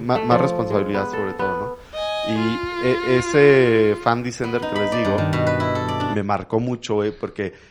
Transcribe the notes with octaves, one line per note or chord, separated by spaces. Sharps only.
A3
F3
G#3
B3
A4
B3
D#5 G#5
F4
B3
D#4
B5
D5
G2
D#3
B2
B4
E4
A4
D5
D4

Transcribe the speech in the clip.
ma- más, responsabilidad sobre todo, ¿no? Y e- ese fan descender que les digo, me marcó mucho, güey, porque